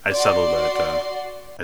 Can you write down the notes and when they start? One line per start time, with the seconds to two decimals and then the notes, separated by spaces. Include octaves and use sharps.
0.11 F#4 D5 C6